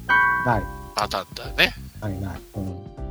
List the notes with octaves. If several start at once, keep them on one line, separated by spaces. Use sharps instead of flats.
B5 C#6 F#6 G6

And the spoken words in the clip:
ない、パターンだね。ない、ない。うん、